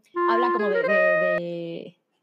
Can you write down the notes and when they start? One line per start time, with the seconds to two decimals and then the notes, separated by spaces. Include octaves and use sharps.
0.16 F4
0.59 G#4
0.74 A#4
0.83 C5
0.88 D#5